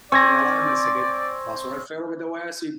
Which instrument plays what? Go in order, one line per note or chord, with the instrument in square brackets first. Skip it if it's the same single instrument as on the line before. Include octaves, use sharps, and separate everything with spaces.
[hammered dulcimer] C4 G#5 [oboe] D5 [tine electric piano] C#6 G#6 A#6